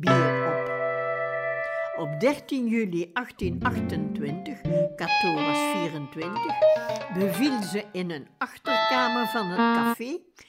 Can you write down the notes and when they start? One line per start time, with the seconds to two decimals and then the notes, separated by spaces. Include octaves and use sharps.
0.07 C3 B4 D5 E5
3.43 F2 B2
3.61 F#2 A#2 C#3 A#3
3.75 A3 C4
3.97 G3
4.28 F4
4.65 D#3 F3 D4
5.07 G#5
5.37 D4
6.22 F3
6.36 A#4
6.49 G#5
6.62 D#5
6.76 A#3
6.89 A3
7.01 C#4
7.21 D3
7.34 G4
7.46 G#3
7.62 F#5
8.66 E5 A5
9.03 A5
9.56 A#3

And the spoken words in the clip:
bier op. Op 13 juli 1828, Cato was 24, beviel ze in een achterkamer van het café